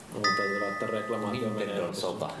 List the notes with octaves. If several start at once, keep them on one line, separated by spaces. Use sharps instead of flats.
D#6 A6 B6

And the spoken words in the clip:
No, täytyy laittaa reklamaatio Nintendo sota.